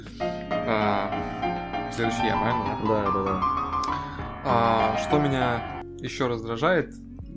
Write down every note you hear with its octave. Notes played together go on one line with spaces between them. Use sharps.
F3 D#5 F5
A#1 D#5 F5
G#2 E5 F#5
A#1 F5 G5
F3 F5 G5
A#1 F5 G5
A#2 F5 G5
G5 A5
A#1 A5 B5
A5 B5
C3 G#5 A#5
A5 B5
E1
C6 D6
D2 C#6 D#6
C6 D6
E1 C#6 D#6
C6 D6
D3 B5 C#6
A1
G2 A#5 C6
G#5 A#5
A1 F5 G5
D#5 F5
F3 E5 F#5
D2 F5 G5